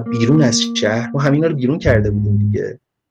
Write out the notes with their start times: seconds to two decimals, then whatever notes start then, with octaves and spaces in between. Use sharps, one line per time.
0.06 A#3
1.86 G#2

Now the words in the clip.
بیرون از شهر ما همینا رو بیرون کرده بودیم دیگه.